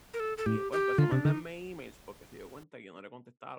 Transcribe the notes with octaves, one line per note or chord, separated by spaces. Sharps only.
A#4
A4
A4
A2 G4
G4
D3 F4
C3 D4
D3 D#4